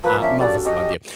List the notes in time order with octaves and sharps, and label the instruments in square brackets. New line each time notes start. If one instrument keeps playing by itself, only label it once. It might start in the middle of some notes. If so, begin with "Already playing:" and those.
[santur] F3 A#3 [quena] B4
[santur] C#4 D4 [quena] E5
[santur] F#4 G4 A4 [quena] D5
[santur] F#4 G4 E6 [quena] D#5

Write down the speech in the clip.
à Nova Zelândia.